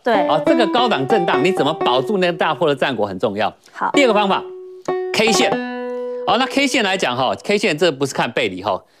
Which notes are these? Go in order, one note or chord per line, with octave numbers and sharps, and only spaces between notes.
D4
E4
F#4
G4
F#4
G4
F#4
F#4
F#4
G4
F#4
G4
B3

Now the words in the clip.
对，啊，这个高档震荡你怎么保住那个大波的战果很重要。好，第二个方法，K 线。好，那 K 线来讲哈，K 线这不是看背离哈